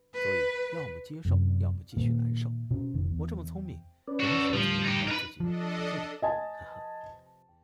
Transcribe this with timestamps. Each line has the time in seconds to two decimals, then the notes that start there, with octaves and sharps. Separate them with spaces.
0.14 B4
1.25 F#2 C3
1.97 A#2 D#3 A#3
2.71 B2 C#4
2.94 F1 D#3
3.11 E2
4.08 C#4 B4 D5
4.20 F#4 A4
4.53 A2 D3 F3 G3
4.84 D#4 G4
5.08 D#4 A#4 B4
5.40 F3 D4 A4 D#5
6.22 D#5 G#5 A5